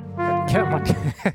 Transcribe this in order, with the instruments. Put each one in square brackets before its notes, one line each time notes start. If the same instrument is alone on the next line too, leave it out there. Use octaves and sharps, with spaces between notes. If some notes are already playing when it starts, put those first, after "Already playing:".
Already playing: [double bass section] G2 D3 F#3 A#3
[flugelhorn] F4
F#4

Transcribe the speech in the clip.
Ja, manche,